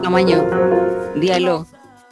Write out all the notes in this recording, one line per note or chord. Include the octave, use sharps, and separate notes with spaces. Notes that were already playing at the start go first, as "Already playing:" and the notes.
Already playing: C3 F#3
F#3 C5
F4 A#4
A#4
F#3 C5
F4 A#4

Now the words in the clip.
Tamaño, díalo,